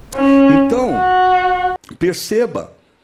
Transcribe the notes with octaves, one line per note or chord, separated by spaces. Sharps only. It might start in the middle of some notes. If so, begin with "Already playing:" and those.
C#4
F#4